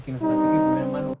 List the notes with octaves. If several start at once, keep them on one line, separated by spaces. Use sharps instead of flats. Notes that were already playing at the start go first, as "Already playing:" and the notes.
G2 G3 C4 D#4
C4